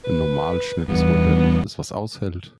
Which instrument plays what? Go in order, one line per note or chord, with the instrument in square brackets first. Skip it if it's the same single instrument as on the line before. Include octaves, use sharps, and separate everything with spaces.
[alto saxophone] B4
[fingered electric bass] E2 G2 [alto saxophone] B3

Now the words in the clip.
Ein normal schnelles Modell, das was aushält.